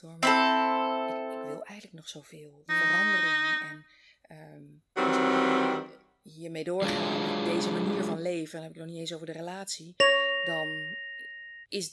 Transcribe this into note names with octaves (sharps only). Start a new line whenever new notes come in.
C4 E4 A4
D#4
D#3 E3 F#3 G3 C4
F#3 G#3 D4 F4
C#5 A#6 F7